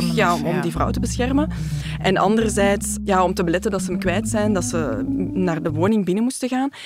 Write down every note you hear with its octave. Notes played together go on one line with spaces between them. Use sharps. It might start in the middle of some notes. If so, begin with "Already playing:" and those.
Already playing: D2 A#3
C2 A#2 C4
G3
F#3
F3
G3
F3
F#3
F3
D#3
D3
D#3
D#3
E3
A#3
C#2 C3 B3
B3
A#3
A3
G#3
F#3
G3
A1 G#2 G#3
A3
A#3
B3
B3
A#3
C4
C4
C#4
C#4
D4
A2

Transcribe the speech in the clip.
terug ja, of- om die vrouw te beschermen. En anderzijds ja, om te beletten dat ze hem kwijt zijn, dat ze naar de woning binnen moesten gaan.